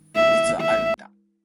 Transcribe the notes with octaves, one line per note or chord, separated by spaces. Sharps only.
E5
E5